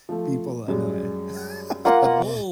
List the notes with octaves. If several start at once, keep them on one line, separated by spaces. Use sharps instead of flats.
F3 A3
F#2 G3 G#3
A#3 F4 F#5